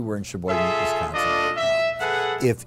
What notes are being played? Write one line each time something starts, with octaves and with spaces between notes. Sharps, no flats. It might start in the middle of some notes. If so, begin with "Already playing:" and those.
F4 G#4 A4 E5
D4 F4 A4 D5 D#5
E5
G#4 A4 B4 F#5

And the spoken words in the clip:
we're in Sheboygan, Wisconsin right now. If